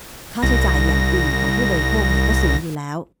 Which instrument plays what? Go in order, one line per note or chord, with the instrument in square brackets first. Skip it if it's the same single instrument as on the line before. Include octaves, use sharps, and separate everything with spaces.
[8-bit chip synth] C2 A#6